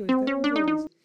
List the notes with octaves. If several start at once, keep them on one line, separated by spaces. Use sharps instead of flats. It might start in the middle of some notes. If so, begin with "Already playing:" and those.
C4
C#4
D4
D#4
D#4